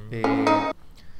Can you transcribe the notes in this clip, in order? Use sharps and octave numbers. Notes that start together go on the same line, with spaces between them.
C#4
D#4